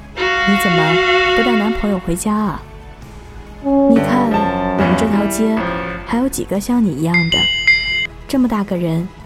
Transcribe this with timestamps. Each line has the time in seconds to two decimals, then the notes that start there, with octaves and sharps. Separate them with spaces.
0.17 F#4 F5
3.64 C#4
3.96 G2 D3
4.31 F#2 F3 A5
4.78 E2 G2 E3
5.13 G3 E4
5.57 A1 F3
7.14 C7
7.32 F#7
7.67 C7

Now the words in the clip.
你怎么不带男朋友回家啊？你看我们这条街还有几个像你一样的，这么大个人。”